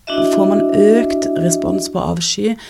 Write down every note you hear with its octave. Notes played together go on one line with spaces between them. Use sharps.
D4 E4 F#4 D#5 E5